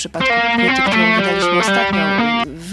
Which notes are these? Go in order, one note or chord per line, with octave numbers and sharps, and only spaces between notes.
C4
A#3
A#3
C4
G3
A3
G3
F3
A3
G3
G3
A#3